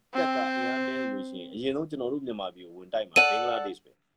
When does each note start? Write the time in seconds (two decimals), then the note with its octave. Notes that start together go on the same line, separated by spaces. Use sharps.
0.14 C4
3.16 A4 D5 F#5 D#7